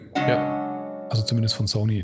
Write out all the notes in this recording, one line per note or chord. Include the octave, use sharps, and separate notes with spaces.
C#3 F#3 G#3 D4 D#5 F#5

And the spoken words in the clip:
Ja. Also zumindest von Sony.